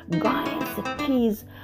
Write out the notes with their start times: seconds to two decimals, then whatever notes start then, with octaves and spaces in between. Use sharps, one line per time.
0.12 D#4
0.25 A2 E3 G#3 D4
0.46 C#4
0.61 C4
0.66 B3
0.85 C4
0.99 D4